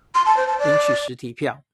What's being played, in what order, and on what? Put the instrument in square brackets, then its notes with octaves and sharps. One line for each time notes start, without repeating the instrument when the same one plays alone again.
[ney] C6
A5
C5
A5
D5